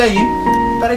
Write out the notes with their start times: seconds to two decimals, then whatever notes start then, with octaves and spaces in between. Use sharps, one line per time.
0.16 F#2 F#3 D#4 A#5
0.45 C#2 C#3 A#3 A#5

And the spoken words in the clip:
aí, peraí